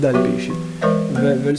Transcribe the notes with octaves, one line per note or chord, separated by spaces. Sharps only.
F#3 B3 F#4 G4 B4 E5
E3
E3 G#3 A#4 C5 D5 E5
A#3 C5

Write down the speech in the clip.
dans le péché, veulent,